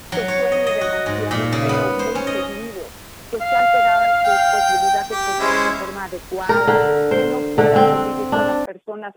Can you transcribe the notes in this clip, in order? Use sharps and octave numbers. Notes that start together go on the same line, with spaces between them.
F#3
C#5
D#5
D#5
F#4
G#2
A#2
C#3
B3
C5
C#4
D#5
F5
G5
G4
G#3 C#4 E4 C5
A#4
D3
C5
D3
C4
D4